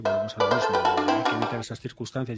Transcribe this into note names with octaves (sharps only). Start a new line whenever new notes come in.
C5 E5
B4 D5
C5 E5
A4 C5
G4 B4
F#4 A4
D4 F#4
C4 E4
D4 F#4
G3